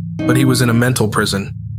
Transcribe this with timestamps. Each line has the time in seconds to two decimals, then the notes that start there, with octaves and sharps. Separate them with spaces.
0.19 C#4 D#4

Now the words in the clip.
but he was in a mental prison.